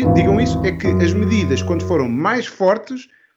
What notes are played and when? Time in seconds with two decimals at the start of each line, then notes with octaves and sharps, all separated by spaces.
0.01 G#1 E2
0.85 F#2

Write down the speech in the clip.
digam isso, é que as medidas, quando foram mais fortes,